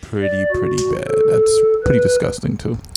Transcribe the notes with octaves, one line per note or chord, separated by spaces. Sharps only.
D5
F#4
A4
B4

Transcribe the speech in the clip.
pretty pretty bad. That's pretty disgusting too.